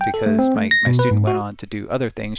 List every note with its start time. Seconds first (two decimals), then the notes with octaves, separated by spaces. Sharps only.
0.01 G5
0.14 A4
0.26 A3
0.39 C4
0.56 A3
0.71 A#6
0.87 B2
0.99 B4
1.11 G#2
1.27 F#4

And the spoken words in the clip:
because my, my student went on to do other things.